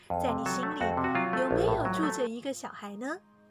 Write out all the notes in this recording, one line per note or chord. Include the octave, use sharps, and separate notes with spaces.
F2
C3
F#3 A4
A3
F2 F#4
C3
F#4
F#3 F4
A3
A#1
A2
F#3
A3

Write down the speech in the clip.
在你心里有没有住着一个小孩呢？